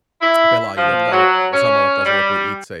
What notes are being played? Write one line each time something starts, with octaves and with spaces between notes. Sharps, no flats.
E4
F3
F#3
C#4
G3